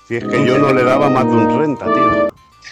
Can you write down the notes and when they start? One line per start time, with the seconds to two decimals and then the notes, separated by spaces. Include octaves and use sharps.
0.21 C#2 G#2 B2 D#5
1.17 A#2 D#4
1.85 E2 A3 D#4 D5